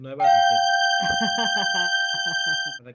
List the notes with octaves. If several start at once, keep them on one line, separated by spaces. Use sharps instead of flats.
F5 G5 G6